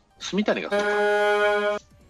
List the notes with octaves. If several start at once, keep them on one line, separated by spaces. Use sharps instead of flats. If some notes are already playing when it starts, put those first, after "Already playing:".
G#3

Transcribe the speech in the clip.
住谷がそうか、